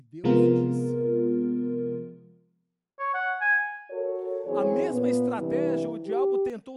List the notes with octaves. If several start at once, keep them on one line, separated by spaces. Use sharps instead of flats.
C3 F3 G#3 B3 F4 A#4
C#5
F#5
G#5
F#4 A4 A#4 C#5
F#2 E3 C4 G#4 C#5
A#2 B3
G2 C3 E3
G4